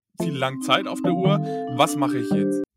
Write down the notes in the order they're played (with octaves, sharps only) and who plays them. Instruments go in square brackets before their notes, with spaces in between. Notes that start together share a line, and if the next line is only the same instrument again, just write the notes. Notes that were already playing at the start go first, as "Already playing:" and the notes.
[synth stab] F3 A3 [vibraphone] C4
[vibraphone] C4
D#4
C4
[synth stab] D3 F3 [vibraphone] F5
[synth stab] D#3 G3 [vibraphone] A4
[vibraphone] A4
D4
D4
G4
[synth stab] D#3 G3 [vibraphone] C5